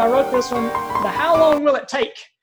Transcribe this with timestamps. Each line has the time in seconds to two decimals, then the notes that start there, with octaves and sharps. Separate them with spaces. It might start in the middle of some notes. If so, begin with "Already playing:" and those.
Already playing: D#3 G3 A#3 F#5
0.14 G5
0.34 C6
0.54 D#3 G3 A#3 C#6
0.75 C6
0.90 B5
0.95 C6
1.15 B5
1.34 G#3 B3 D4 F#4 D6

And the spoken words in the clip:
I wrote this one the how long will it take